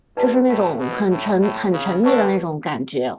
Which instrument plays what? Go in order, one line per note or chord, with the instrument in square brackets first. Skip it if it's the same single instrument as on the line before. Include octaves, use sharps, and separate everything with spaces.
[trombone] G2 [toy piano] E4 B4 D5 A5
[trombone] A2
B2
A2
A2
C#3
[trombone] D3 [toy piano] B4 D5 A5 C#6